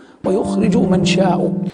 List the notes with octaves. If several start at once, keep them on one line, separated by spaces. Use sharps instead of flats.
D4 F4
G3
F3
G3
F3
D#3
F3